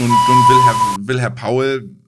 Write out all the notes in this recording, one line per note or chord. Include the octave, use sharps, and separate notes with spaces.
B5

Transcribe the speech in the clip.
und nun will Herr, will Herr Paul